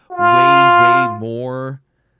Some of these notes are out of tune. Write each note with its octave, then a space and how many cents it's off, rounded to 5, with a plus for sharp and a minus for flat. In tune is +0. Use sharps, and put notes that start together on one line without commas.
F4 +5